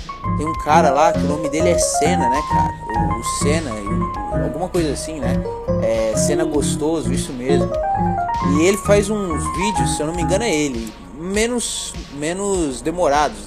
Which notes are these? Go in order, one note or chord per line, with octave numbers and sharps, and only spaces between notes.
C#6
G#1 G#2 F3 C6
C6
F2 C3 F3 G#5
F5
D#5
F2 C3 F3 C#5
C5
C#5
F2 C3 F3 D#5
D#5
C#5
F5
F2 C3 F3 G5
A#5
C6
G1 F2 D#3 A#5
A#5
G1 F2 D#3 G#5
C6
C6
G#1 G#2 F3 C#6
C#6
G#1 G#2 F3 C#6
C6
G#5
C2 C3 D#3 D#5
C2 C3 D#3
A#1 G#2 F3 C#5
A#4
A#1 G#2 F3 C5
C#5
C#5
F2 C#3 F3 D#5
F4
D#4
F2 C#3 F3
A#1 A#2 F3
A#1 A#2 F3 F4
C#5
D#5
G5
G1 G2 F3 G#5
G5
F5
A#5
G1 G2 F3 C6
C#6
C#6
D#2 D#3 D#6
D#2 D#3 C#6
C6
A#5
C#2 C3 D#3 G#5
C#2 C3 D#3